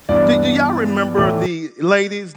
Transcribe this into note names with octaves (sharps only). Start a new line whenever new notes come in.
G2 E3 B3 D4 D5
A2 E3 A3